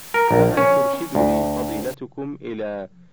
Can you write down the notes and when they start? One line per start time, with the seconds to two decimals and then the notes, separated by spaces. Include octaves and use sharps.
0.14 A#4
0.31 A#1
0.57 C#4
1.15 D2